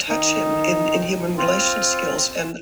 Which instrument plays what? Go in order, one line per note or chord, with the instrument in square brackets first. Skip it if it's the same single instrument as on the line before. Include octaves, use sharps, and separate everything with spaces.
[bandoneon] D#3 D#4
C4 F4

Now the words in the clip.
touch him in, in human relation skills. And